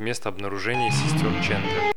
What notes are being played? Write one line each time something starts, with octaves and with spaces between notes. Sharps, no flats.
G#5
C#2
D#3
F2
F3
G2
A4
G#4